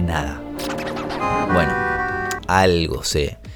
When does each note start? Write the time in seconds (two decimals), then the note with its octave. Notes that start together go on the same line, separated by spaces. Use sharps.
0.52 D#2
1.20 G#3 C4 G#4 C6 D#6
1.48 F#4 G4 B4
1.97 F#4 G4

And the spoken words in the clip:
nada. Bueno, algo sé,